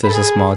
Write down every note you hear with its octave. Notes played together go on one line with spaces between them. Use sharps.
B5
A4
G#4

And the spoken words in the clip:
just a small